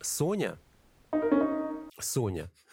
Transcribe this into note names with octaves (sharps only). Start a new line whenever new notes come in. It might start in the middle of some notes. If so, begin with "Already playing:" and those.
D#4
A#4
C#4
D#4